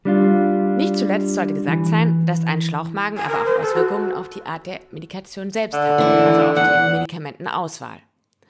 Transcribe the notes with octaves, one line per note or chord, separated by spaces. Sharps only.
G3 D4 F4
E3
G#5
A#4
C5
A4
F#4
D3
E3 E4
E2 F#5